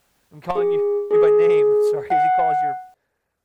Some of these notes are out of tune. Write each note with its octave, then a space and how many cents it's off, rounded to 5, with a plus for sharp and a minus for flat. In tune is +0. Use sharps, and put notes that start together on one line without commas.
G#4 -25
G#4 +15
F#5 +0